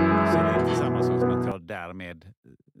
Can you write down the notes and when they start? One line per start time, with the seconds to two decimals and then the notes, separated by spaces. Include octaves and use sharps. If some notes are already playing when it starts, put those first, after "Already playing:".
Already playing: F#2 E3 E4
0.11 G#3
0.33 E3
0.55 B2
0.77 B2
0.99 B2
1.21 B3